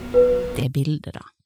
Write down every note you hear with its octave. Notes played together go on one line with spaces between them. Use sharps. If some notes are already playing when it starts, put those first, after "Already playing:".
Already playing: F#3 B3 F#4 A#4 F5
B4